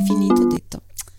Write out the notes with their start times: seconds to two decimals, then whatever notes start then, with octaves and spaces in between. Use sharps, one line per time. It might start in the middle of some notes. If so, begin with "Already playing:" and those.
Already playing: G3
0.10 D4
0.30 B3 F4